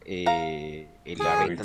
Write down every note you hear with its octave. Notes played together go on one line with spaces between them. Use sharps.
F5 A#5
G#4 G#5